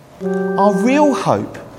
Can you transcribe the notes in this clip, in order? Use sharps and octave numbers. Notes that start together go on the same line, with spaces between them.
F#3 G4
G3
G4